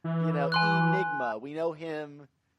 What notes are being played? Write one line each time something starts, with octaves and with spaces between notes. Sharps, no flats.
E3
G#5 C6 F#6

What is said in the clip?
you know, Enigma, we know him,